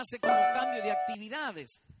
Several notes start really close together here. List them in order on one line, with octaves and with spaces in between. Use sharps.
D5 E5 F#5 E6